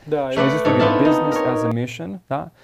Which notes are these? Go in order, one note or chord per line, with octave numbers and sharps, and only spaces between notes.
A3 B4 D5 F#5
G#2 A4 C#5
B3 C4 D4 E4 F4 A5
D#4
A#4 C#5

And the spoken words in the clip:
Da, și eu... mi-ai zis tu de business as a mission, da?